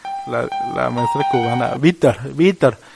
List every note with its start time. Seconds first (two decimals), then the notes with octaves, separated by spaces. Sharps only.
0.05 G5
0.52 G5
0.98 A#5
1.20 G5
1.33 F#5
1.43 G5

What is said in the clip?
la, la maestra cubana, Víctor, Víctor,